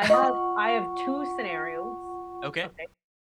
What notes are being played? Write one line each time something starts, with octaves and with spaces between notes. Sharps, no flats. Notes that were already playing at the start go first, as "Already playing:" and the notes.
F4 D#5 F#5 C#6 D#6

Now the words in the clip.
I have I have two scenarios. Okay. okay.